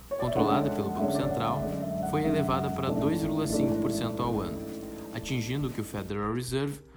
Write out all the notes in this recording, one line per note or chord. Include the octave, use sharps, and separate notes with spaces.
C#5
D5
E5
D2 D3 G#3 C#4 F#5
D2 D3 G#3 C#4 E5
D5
F#5
E5
F#2 D3 G#3 D5
E5
F#5
F#2 D3 G#3 E5
A1 G#2 E3 A3 D4
A1 G#2 E3 A3 D4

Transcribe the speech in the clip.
controlada pelo Banco Central, foi elevada para 2,5% ao ano, atingindo o que o Federal Reserve